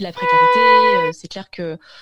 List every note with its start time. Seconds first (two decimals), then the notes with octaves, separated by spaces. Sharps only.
0.20 B4